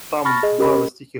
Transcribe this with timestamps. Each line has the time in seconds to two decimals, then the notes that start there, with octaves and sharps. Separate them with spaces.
0.25 A5 B5 C#6 F6 A6 A#6
0.43 G#4 D#5
0.58 C#4 G4 A#4 D#5 B5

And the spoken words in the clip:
там вона настільки